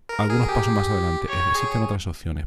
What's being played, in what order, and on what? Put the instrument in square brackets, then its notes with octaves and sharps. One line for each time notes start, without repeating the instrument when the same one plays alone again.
[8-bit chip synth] A#4
G#4
G4
[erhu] C#5
[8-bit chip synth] G#4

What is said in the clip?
algunos pasos más adelante, existen otras opciones.